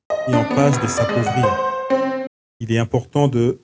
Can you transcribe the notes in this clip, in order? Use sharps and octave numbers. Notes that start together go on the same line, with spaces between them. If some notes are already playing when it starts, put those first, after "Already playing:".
D#5
D4
B3
F1
D5
G#3
F#5
C5
C4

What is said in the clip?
est en passe de s'appauvrir. Il est important